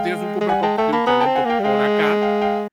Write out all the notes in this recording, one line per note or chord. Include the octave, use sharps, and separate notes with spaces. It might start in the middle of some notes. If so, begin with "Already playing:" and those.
Already playing: G#3 F5 G5
G#3
G3 F#5 G#5
G#3 G5 A5
A3 G5 A5
A#3 A5 B5
B3 G#5 A#5
C4 G5 A5
F#5 G#5
A#3 F5 G5
G3
G#3 F5 G5
F5 G5
F5 G5